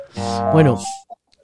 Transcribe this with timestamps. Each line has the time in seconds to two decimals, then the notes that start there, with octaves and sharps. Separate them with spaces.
0.17 G2 A#2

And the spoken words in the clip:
Bueno,